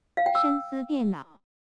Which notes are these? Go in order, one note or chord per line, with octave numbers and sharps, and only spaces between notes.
F5
G5
E6